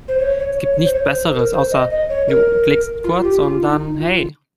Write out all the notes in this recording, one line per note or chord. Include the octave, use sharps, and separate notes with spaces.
C5
C#5
C#5
C#5
C#5
C5
C#5
C5
A#4
C5
D#5
D#5
C#5
A#4
F4
G4
F4
D#4
D#4
F4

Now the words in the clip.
Es gibt nichts Besseres, außer du klickst kurz und dann: „Hey,